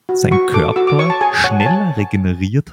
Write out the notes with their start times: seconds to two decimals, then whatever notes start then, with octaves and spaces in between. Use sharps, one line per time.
0.09 F#4
0.31 F#4 C#6
0.54 A4 D6
0.76 F#4 E6
0.87 D6
0.99 C#5 C#6
1.10 A5
1.21 G#4 G#5
1.44 C#5 F#5
1.60 A5
1.66 C#5 G#5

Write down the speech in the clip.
sein Körper schneller regeneriert